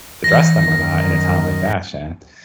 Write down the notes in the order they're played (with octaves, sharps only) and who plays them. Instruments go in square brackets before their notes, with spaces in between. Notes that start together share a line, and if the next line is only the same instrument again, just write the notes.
[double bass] E3 [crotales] A#6
[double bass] F#2 D#3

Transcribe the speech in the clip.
address them or not in a timely fashion.